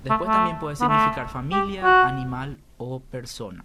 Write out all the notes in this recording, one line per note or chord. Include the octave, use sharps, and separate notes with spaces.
A3
A3
B3
A3
G4
F#4